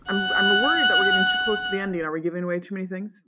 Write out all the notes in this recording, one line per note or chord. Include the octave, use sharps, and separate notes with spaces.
F#5 F#6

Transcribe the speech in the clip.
I'm I'm worried that we're getting too close to the ending. Are we giving away too many things?